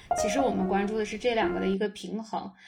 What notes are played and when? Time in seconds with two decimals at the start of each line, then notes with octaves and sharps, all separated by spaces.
0.11 F5
0.18 D#5
0.39 F5
0.60 F#4
1.42 F4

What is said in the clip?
其实我们关注的是这两个的一个平衡。